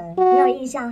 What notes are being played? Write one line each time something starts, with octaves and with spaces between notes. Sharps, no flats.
F#4